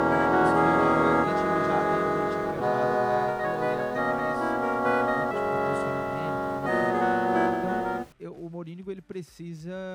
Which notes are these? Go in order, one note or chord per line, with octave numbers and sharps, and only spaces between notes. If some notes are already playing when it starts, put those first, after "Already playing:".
Already playing: E2 B2 A#3 C#4
E4
F#4
G#4
F#2 E3 G#3
B2 G#3 B3
A#4
D#5
C#5
B4
C#5
B2 A#3 C#4 D#5
D#5
E4
A#4
B4
D#5
F#2 C#3 G#3 C#4 E5
A#2 F#3 B3 D#5
G#4
F#4
E4
E4
F#4
A#4